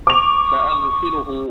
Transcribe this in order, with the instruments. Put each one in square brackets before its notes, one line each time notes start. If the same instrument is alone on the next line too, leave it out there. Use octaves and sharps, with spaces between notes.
[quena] C#6 [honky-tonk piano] D6 F7